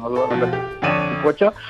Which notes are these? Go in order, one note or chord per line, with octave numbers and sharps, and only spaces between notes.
A4
B2 F3
G4
F2 D3 C#5 D5 D#7 E7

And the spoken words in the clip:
van az annak a csoportja.